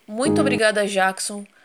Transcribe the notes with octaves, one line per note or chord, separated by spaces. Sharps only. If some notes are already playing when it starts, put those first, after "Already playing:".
G#2 D#3 G#4